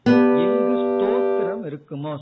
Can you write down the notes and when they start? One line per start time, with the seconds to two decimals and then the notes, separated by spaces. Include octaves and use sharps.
0.06 G2 B3 G4